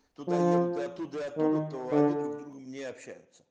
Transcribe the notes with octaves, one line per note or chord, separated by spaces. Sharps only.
F3
D#3
D3